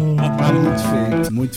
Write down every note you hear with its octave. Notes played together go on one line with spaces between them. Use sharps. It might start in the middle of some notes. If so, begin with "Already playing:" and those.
A2
D3
E3
A2
A2
E3